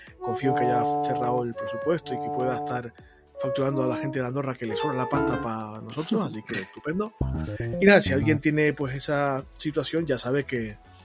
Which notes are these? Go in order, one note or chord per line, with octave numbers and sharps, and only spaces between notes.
F#4
D3
C#5
D3
C#5
D#4
G#4 A#4
A5 A6
C#2 D3 E4 A4 F6
C5
C2
D#2
G#2
A#2
F3
G#3
F#2
A2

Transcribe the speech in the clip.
Confío en que haya cerrado el presupuesto y que pueda estar facturando a la gente de Andorra que le sobra la pasta para nosotros, así que estupendo. Y nada, si alguien tiene pues esa situación, ya sabe que,